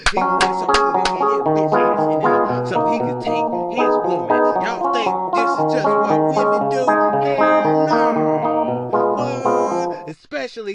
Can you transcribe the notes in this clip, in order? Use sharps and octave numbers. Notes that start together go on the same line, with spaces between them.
F#3 C#4
F#3
C#4 G#4
F#3
C#4 G#4
D#3
G#3 B3 F4 G#4
D#3
G#3 B3 F4 G#4
B2
A#3 D#4
B2
A#3 D#4
F3
B3 D#4 G#4
F3
B3 D#4 G#4
F#3
C#4 F4
F#3
C#4 F4
D#3
G#3 C#4
D#3
G#3 C#4
C#3
G#3 D#4 G#4
C#3
G#3 D#4 G#4
D#3
A#3 D#4
D#3
A#3 D#4
B2
G#3 B3 F4
B2
G#3 B3 F4
F3